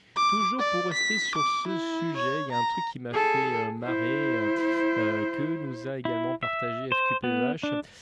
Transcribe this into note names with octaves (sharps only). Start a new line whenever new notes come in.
D6
D5
B6
D6
E4
C#5
A#5
G#4 A4
E4 C5
E4
E5
C5
B3
D4